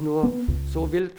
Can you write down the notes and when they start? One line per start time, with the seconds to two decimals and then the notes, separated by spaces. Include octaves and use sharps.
0.23 B3
0.48 C#2